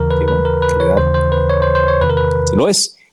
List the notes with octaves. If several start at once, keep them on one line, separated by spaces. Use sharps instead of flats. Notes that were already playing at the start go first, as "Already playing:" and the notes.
Already playing: D#2 C#3 E3 A#4
B4
B4
A#4
B4
C#5
D#2 C#3 E3 C5
C5
B4
C#5
C5
C5
C#5
E2 C3 D#3 B4
A#4
B4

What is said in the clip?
que bueno, en realidad sí lo es,